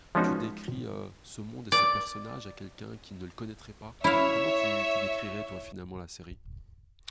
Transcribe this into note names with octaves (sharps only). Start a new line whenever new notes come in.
F3 G#3 B3 C#4 D#4 F#4
D5
E4 C#5 E5 F5